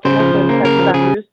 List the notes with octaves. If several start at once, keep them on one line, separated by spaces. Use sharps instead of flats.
C#3 C5
F3
C#3
A#3
C#3 A#4
F3
C#3 G#4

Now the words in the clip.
Pour moi, c'est un Stradivarius.